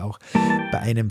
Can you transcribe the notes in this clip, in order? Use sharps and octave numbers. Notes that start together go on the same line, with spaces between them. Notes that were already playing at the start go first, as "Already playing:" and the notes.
E3 G3 A#3 A5
A5
G5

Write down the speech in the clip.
auch bei einem